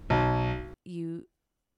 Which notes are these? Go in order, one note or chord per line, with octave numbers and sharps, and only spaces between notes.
B1